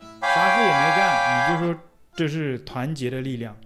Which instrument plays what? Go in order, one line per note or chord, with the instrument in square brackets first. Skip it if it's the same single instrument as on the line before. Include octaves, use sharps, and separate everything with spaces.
[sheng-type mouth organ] C#5 F5 G5 G#5 B5 D6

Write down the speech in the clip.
啥事也没干，你就说。这是团结的力量。